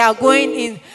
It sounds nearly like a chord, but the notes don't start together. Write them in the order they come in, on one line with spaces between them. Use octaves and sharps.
B4 A4 D#4